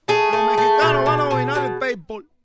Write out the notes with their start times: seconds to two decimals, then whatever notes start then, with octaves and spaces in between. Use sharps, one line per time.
0.08 A3 G#4
0.33 A3
0.58 A3
0.82 B2
1.06 B2
1.31 B2
1.55 B2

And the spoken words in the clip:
los mexicanos van a dominar el béisbol.